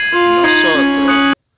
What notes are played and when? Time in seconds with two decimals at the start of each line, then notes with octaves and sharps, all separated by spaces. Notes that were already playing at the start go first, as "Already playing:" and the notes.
Already playing: G#6 C7 D#7 F#7
0.13 F4
0.44 D#4 G#6 C7 D#7 F#7
0.76 C#4
1.08 D#6 F#6 C#7 F#7